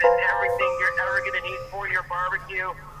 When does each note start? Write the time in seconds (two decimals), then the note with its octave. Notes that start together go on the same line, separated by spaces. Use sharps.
0.04 B4 C5 F5 G#5 A#5 C6
0.61 C5 D6 D#6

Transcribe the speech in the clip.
It's everything you're ever going to need for your barbecue.